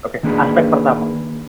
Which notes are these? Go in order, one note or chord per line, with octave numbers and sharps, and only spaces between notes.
D#3 A#3 D4 G#4 B4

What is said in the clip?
Oke, aspek pertama,